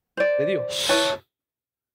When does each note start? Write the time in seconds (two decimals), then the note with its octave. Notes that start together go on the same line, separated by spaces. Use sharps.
0.17 C5 D5
0.89 E4 B4 C#5 A5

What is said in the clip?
de Dios?